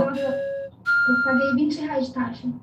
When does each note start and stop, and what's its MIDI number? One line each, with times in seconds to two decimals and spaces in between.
0.15 0.65 73
0.86 1.53 89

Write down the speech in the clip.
ajudam a fa- Eu paguei 20 reais de taxa.